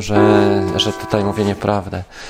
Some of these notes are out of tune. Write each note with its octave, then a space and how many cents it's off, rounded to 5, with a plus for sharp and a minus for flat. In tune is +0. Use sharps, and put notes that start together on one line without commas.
E4 +0 G4 -40